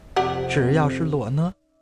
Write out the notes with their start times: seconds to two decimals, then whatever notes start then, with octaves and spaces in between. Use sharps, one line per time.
0.16 F2 C3 G4 D5 F#5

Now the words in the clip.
只要是裸呢，